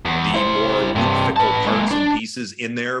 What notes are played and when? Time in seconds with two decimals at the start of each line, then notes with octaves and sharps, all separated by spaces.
0.05 E2
0.34 E4 C5
0.95 G2 C3
1.36 B4 A5
1.65 G#3 A#3
1.91 D4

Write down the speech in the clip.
the more Luke Fickell parts and pieces in there.